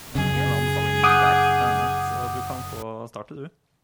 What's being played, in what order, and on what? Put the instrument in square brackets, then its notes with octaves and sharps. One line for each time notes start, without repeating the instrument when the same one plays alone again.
[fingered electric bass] F#2 C#3 [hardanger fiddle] G#4
[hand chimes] F#5 F#6 G6 [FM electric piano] D6 D#6